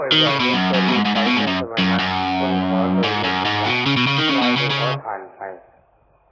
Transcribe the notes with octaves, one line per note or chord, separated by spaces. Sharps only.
D#3
C#3
B2
F#2
F#2
B2
G#2
G#2
G#2
B2
G#2
F#2
F#2
F#2
G#2
F#2
G#2
B2
C#3
B2
C#3
D#3
C#3
B2
C#3
C#3